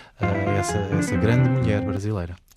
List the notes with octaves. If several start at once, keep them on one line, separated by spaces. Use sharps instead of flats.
F2 F4
D4
E4
F3 F4
D3
F4
F2 G#4
D3 F3
D4
B3
F2 C4
D4
C3 E3
C4
F2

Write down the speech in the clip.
a essa, a essa grande mulher brasileira.